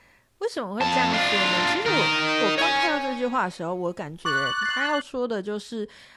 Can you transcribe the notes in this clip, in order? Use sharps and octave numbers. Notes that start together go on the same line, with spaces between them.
F2 A5
D4 F4
D#4 A#4
C#5 G#5
C#6 D6 F#6 A6
A6 C7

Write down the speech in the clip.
为什么会这样说呢？其实我我刚看到这句话的时候，我感觉他要说的就是，